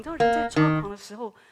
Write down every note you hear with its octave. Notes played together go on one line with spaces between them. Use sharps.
A#3
D#3